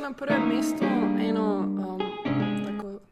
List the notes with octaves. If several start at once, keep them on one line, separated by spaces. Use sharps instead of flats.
A3 A#3 C#4 D#4 C5 E5
G3 A#3 D4 G4 G#4
G#4
G#2 C3 C#4 D4
G#3 G#4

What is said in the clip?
na prvem mestu eno um, tako